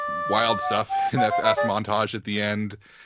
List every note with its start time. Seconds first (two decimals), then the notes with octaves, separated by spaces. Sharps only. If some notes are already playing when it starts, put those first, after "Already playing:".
Already playing: D5
0.63 F#5
0.89 G5
1.17 C#5 F#5
1.30 C5 F5
1.43 B4 E5
1.57 G#4 D5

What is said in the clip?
wild stuff in that fast montage at the end.